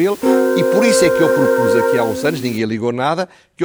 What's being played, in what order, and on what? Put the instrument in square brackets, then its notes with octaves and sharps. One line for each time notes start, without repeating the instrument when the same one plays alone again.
[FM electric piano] C4 F#4 [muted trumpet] A#4 [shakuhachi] C5